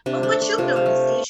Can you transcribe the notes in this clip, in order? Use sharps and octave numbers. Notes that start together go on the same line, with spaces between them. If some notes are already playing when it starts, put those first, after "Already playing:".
C3 D4
D4
A3
D4
C3 C4 F4
C5 F5
A3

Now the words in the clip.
But what you doing, sis?